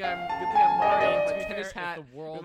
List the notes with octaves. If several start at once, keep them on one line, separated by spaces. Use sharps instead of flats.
F5
A5
A5
G#5
D#5
D5
D#5